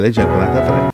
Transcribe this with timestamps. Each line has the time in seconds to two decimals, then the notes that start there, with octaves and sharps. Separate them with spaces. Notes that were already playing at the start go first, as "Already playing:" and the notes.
0.17 E2 B2 F#3 B3 G#4
0.30 B4
0.43 F#5
0.55 E5
0.68 C#3 F#3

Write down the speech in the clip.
lei già 43.